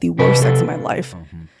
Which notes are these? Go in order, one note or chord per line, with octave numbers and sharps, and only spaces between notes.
C3 B4
A4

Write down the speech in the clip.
the worst sex of my life. Mhm.